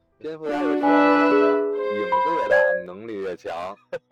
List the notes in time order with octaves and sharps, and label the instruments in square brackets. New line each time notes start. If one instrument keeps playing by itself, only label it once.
[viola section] D4 F#4
[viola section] D4 B4 E5 [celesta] G#5
[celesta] G#4
[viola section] C5
[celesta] B5
C5 D5 G#6